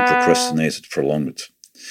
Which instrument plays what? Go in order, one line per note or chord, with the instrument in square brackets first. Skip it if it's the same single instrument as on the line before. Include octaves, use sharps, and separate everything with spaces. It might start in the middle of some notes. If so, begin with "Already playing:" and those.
Already playing: [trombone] B3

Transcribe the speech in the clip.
procrastinated, prolonged.